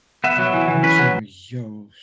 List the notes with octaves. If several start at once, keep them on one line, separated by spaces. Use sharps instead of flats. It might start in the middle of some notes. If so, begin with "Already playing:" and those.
B3 E5
F#3
E3
E3
C#4 B4
F#3